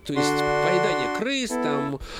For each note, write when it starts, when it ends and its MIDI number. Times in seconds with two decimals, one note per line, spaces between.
0.16 1.01 50
0.16 1.18 62
0.16 1.18 66
0.16 1.18 84
1.50 1.84 59
1.50 1.87 64
1.50 1.87 69